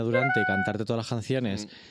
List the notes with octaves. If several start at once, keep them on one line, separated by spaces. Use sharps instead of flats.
C5
F5
F#5